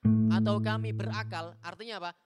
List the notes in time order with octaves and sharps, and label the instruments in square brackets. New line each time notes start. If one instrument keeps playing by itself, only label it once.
[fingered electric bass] A2 A3